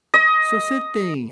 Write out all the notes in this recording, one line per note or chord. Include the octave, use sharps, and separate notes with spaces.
D#5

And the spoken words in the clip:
Se você tem